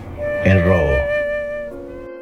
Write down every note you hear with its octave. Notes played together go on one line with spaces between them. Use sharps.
D5